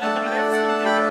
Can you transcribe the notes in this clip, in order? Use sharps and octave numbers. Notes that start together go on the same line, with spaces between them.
A3 D4 A4 F#5 A5
G5
D5 F#5
D5 F#5
F#5 A5
G5 B5